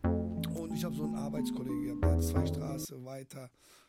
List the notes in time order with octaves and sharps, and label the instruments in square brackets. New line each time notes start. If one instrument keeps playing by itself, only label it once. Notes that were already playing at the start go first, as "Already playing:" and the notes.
[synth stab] F2 [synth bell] A3
[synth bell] E3
A3
A3
B3
D4
[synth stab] E2 [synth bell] D#4
[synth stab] F2 [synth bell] D#3
[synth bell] D#4